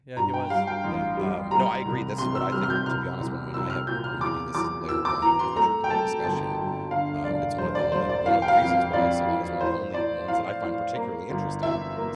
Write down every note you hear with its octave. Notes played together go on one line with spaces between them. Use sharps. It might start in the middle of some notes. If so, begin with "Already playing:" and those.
G2 A#5
G5
G3 F5
G5
A1
G3
G3 A#5
C2
C3 C6
E6
G3 F6
F6
G6
C2 F6
C2
C2 E6
F6
A#2 G6
F6
E2 D6
E2 D6
E3 E6
D6
E3 A#5
C6
A3 A#5
G5
A3 A5
G1 A5
G1
D3 F5
E1 D5
E1 C5
D5
E1 C5
D5
E3 F5
G5
F5
F2
F5
F2 D5
E3
A2 C5
A2 D5
A2 F5
A2
A#3
G1
E3 E5
A#3